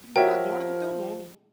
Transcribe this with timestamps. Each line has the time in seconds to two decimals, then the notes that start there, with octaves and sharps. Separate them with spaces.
0.16 F3 F#4 G4 A#4 C#5 E5 G5